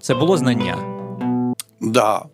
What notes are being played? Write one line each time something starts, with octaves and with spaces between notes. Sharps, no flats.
B1 C5
B2
B1
B4
G3
B1
B2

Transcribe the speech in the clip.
Це було знання. Да.